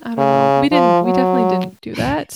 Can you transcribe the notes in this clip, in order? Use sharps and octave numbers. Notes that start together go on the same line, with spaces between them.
C#3
F3
F#3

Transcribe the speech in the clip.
I don't know. We didn't we definitely didn't do that.